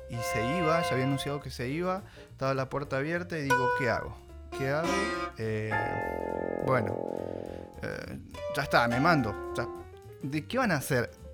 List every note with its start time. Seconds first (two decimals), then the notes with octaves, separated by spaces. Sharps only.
0.16 C5 F5
3.50 B4
4.52 F4
4.84 F3 C#4 E4
5.71 F1 G#4 F5 A5
8.34 B4 D5
8.91 C4 F4 F#5